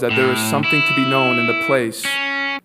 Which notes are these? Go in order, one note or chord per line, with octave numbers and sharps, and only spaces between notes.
A2
E4
C#4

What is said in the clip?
that there is something to be known in the place